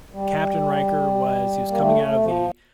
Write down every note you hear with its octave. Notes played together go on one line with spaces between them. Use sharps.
G3
A#3
A3
A3
F3